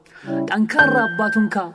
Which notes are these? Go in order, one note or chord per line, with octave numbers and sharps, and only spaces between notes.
C#3 G3 C#4 E4
D#3 G#3 C#4 G6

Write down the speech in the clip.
ጠንካራ አባቱን ካ